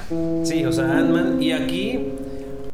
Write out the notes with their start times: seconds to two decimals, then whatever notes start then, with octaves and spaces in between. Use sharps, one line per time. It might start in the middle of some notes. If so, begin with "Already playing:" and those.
0.11 E3
0.93 C#4
1.01 C4
1.81 C3
1.91 C#3